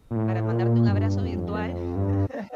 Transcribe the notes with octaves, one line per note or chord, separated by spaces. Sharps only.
A#2
A2
A#2
G2
F2
G2